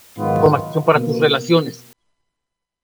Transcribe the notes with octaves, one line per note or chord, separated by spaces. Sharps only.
G#2 D#3 F#3 B3 F4
B2 A#3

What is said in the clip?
información para tus relaciones.